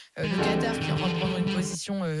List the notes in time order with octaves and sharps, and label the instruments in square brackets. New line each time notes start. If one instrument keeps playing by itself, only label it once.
[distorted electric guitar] G#3
G3
[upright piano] D2 D3 G#3 C4 G4 [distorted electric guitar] F3
[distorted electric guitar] D#3
D#3
F3
G3
G3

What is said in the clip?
Le Qatar qui est en train de prendre une position